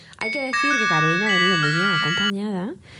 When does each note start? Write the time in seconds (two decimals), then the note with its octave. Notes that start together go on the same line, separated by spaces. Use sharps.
0.21 C#7
0.53 D6 G#6 A#6 E7
0.71 F#6
1.26 B6 F#7
1.63 F6 A#6
2.08 F#7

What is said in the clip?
hay que decir que Carolina ha venido muy bien acompañada.